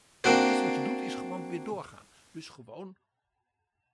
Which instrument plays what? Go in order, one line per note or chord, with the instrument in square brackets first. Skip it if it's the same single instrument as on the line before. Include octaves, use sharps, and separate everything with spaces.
[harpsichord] A#3 C4 D4 F#4 C5